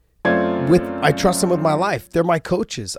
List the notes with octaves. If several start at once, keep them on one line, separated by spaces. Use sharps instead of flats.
F#2 A3 C4 F4 D5 G#6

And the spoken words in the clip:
with I trust them with my life. They're my coaches.